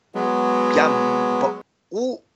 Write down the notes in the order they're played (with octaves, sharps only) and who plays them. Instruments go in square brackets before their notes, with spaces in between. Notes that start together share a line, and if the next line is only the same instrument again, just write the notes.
[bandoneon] F#3 G#3 B3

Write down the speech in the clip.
Yani o